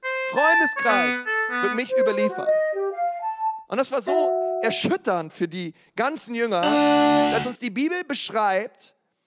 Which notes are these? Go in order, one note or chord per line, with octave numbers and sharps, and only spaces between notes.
C5
A5
C#5
B3
A4
B3
C5
F#4
D#5
G4
F5
A5
F#4 E5 F#5
D2 D4 F#5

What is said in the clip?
Freundeskreis, wird mich überliefern. Und das war so erschütternd für die ganzen Jünger, dass uns die Bibel beschreibt,